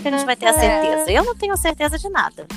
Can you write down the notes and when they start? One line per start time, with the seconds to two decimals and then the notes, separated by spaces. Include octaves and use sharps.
0.12 C#4
0.43 F4
0.48 D#4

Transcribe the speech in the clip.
que a gente vai ter a certeza? Eu não tenho certeza de nada.